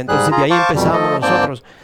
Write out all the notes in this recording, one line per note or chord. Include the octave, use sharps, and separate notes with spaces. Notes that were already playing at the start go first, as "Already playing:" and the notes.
G#2 G3 G#4 F#6
F4 G#4 A#5
C5 F5 A5 C#6 D6
F2 B2 G3
F3 A3 A4 D#5
G#2 A#3 C4 D5 G5 A5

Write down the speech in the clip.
Entonces de ahí empezamos nosotros